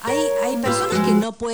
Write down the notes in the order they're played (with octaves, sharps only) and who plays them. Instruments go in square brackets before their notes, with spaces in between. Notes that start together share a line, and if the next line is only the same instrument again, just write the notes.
[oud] A#4 [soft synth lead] C#5
[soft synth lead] A#3
[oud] F4 G4 B4 [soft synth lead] E6
[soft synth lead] F3 [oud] G#3 F#4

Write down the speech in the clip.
Hay, hay personas que no